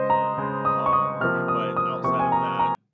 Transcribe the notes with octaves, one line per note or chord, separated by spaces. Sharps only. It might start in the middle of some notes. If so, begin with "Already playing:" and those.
Already playing: C#3 G#3 C5 D#5
A#5
C#3 G#3
D#6
C#6
D#6
C3 F3 A#3 F6
D#6
D#6
C3 F3 A#3 C#6
G#5
A#5
A#5